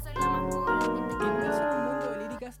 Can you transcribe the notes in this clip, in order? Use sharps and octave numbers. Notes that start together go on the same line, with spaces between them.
D2 C#3 F#3 C5
B2 F#3 A#3 D#4 A#4
G#1 F#2 C#3 E3 A3 G#4
D4
C#3